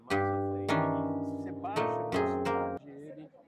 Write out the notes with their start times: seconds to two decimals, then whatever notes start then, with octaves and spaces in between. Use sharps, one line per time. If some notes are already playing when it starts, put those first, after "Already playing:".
0.10 G2 G4
0.68 D#3 E3 C#4 D4
1.76 A#2 A3 D#4
2.12 F#2 C4 G#4
2.45 A#3 A#4 C5